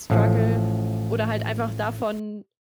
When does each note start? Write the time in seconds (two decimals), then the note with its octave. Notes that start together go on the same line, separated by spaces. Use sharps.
0.10 A1 A2 F3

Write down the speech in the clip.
struggle oder halt einfach davon